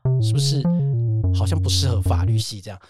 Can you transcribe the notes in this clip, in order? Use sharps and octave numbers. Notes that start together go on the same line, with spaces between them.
C3
A2
C#3
F3
C#3
A#2
A2
F#2
F#2
F2
F#2
A#2
A2